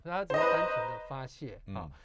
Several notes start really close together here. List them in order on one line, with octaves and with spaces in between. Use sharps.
C5 D#5 A#5 B4